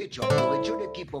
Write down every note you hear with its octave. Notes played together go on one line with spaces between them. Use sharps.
C4
D3
E4